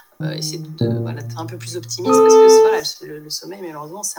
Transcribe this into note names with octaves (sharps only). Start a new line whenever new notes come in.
D#3
A#2
C4 A4 D#6